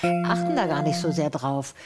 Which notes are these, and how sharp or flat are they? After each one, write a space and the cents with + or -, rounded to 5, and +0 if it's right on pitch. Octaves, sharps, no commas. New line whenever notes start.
F3 +0 F5 -25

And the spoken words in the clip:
achten da gar nicht so sehr drauf.